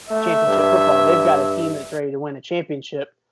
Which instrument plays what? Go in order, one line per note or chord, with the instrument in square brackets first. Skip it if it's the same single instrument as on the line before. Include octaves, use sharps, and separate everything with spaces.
[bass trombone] A3 [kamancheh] E5
[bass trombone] G2